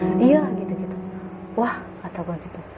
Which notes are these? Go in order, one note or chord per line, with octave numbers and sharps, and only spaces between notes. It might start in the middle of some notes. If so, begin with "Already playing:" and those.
Already playing: E3 F#3
G3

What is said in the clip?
Iya gitu gitu wah kata gue gitu.